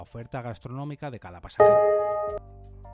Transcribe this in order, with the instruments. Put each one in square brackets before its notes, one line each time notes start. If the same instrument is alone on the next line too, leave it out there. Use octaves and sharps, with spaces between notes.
[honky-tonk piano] G#4 [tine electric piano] D#5